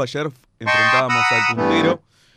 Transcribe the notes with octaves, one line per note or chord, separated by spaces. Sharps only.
D#5 G5 A5 C6 C#6
F#5 A#5 B5 D#6 E6
G2 E3 A3 B3